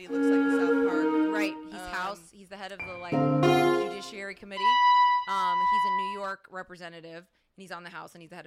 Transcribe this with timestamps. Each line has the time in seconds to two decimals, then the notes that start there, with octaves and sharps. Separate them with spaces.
0.10 C#4 A#4
0.89 D#4
2.80 D7
3.12 D3 C4 A#4 F5
3.43 F4 G#4 F#5
4.58 B5
5.23 B5